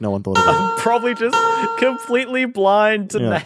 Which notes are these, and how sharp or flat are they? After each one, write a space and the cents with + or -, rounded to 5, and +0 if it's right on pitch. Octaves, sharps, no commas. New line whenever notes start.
A#4 -35
A#4 -35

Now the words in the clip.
no one thought about it. I'm probably just completely blind to Yeah.